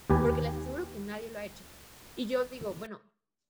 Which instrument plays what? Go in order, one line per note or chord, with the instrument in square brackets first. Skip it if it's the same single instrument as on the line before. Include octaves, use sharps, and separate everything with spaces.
[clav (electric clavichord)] D#2 G4 B4 G#5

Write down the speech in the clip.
porque les aseguro que nadie lo ha hecho. Y yo digo, bueno,